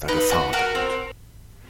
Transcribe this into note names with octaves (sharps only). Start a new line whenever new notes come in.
D#4 B4
F#4
F#4 A#4
C4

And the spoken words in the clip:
da Gefahr droht.